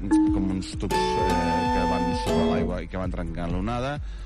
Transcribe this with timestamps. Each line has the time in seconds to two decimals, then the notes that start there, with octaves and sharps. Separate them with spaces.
0.11 D#4
0.91 F#3 A4 A5
1.30 B3
2.27 E2 A#2 E5